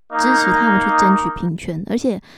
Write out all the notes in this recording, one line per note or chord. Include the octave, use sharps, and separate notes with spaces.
A#3 D#4